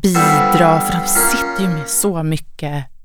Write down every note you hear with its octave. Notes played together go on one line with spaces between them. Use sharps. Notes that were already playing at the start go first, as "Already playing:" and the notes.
G2 F3 G3 B3 A4 C5
A#3 C#4 F4 F5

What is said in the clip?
bidra, för de sitter ju med så mycket